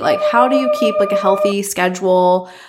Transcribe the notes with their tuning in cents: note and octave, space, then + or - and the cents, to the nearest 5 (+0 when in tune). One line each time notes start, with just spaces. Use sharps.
D5 +45